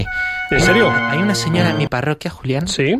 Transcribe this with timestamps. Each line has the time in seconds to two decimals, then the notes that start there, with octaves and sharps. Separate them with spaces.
0.07 F#5
0.61 A#2 C6
1.54 A2 D#3 G6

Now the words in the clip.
¿En Hay una- serio? hay- hay una señora en mi parroquia, Julián, Sí.